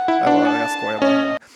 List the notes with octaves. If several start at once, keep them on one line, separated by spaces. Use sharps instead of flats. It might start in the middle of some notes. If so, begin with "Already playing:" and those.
Already playing: F#5
E4
D4
A5
C#4 D#5